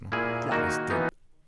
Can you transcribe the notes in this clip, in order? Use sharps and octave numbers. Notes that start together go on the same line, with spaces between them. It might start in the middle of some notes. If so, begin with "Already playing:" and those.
A#2 A#3 E4 G#4
D#3 A#3 D#4 F#4
E3 B3 D#4